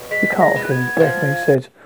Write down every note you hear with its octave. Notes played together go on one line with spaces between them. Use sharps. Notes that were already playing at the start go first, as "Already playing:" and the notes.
Already playing: B2
G#3 B6
A#6
B3
F#6
G#6
F3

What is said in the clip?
You can't feel his breath when he says,